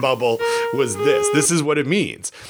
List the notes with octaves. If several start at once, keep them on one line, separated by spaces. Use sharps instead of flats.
A#4
G#4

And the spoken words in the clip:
bubble was this. This is what it means.